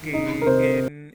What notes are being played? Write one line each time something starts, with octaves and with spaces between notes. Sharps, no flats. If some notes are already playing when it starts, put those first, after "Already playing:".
Already playing: D#3
C3 D#4
A#4
C3 C5